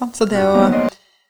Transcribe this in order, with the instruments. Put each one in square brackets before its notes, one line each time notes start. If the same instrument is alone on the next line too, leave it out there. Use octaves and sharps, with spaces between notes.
[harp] F6
G2 F#4
F3 F#3 G#3 A#3 B3 D#4
D5 D#5 C6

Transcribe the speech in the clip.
sant? Så det å